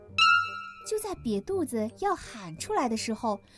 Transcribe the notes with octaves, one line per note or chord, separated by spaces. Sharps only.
E6 F6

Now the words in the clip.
就在瘪肚子要喊出来的时候，